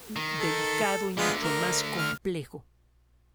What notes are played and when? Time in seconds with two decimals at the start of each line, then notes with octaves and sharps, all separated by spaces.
0.16 D#3
0.40 A4
1.17 D2 D3 G#3 B3 F4
1.41 A#4
1.97 F6